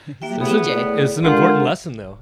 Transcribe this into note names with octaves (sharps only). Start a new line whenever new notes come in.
A#3 G4 E5 G5
A2 B3 G4 G#4
A2 D5
D3 G#3 F4 G4 A#4 F#5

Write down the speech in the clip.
He's a it DJ. it's an important lesson though.